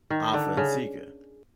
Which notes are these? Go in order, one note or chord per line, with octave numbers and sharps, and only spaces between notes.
D#3
D3
C#3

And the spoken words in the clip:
Afa and Sika.